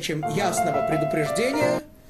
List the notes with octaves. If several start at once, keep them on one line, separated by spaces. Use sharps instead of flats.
A#2 A3 F5
E5
F5
E5
E5
D5
A#4
C3 F3 A#3 C5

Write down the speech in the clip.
чем ясного предупреждения,